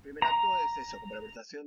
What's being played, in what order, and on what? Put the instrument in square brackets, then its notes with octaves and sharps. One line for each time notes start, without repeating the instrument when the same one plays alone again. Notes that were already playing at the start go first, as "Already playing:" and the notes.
[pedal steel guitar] A#5